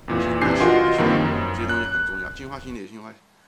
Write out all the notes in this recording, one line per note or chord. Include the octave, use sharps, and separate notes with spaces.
F2 A#2 E3
C3 E3 D4 G#5 G6 C7
F4 F#4 A#4 D#5 F#5 C6
G2 D#3 F3 A#3 C4
F#2
F#6